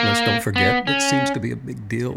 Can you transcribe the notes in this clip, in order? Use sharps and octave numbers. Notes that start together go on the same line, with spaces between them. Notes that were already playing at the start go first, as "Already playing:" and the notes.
Already playing: A#3
B3
C#4